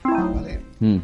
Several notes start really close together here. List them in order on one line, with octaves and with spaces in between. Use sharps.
C4 E4 A3 D#4 F#3